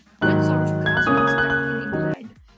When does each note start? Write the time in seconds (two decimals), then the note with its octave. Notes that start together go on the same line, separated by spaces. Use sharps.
0.21 G#2 D#3 F#3 F#6
0.86 G#6
0.97 F#6
1.06 C#3 A#3 C#4 D#6
1.17 D#6
1.27 G#6
1.38 F#6
1.50 F#6
1.92 D#3 F#3 D#4